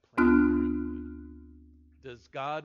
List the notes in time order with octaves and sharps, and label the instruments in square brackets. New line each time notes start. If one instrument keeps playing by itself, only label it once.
[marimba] D2 B3 D4 F4 F6 F#6